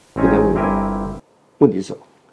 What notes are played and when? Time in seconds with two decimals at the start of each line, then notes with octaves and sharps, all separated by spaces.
0.16 A1 C4 C#4 D#4 G#5
0.55 G1 C4 E4 G4 A#4 G#5